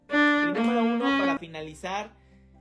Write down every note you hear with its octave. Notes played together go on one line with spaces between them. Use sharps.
D4
A#3
C#4